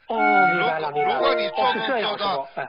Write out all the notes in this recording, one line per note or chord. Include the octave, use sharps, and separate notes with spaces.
D4 F#5 F6
A4 F#5
F4 A#4 D#5
G5 A5